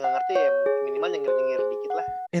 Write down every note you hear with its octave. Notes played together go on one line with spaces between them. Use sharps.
F#5
C#5
G#4
G#4
C5
G#4
F#5